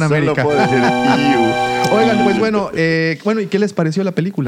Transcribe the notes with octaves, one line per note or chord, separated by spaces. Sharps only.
B2 G5